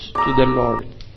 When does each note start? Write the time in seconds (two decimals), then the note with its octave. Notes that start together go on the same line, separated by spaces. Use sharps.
0.15 D6
0.18 A#5
0.21 E6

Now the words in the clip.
to the Lord.